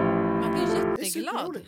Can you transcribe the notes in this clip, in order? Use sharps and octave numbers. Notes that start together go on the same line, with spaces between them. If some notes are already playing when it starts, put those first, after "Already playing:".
Already playing: A1 A2 F3 G4
F4
A4
G4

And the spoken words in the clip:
Man blir jätteglad.